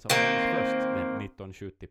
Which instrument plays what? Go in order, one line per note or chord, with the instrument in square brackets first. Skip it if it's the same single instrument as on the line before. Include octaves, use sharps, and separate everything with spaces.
[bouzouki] D#3 A#3 C4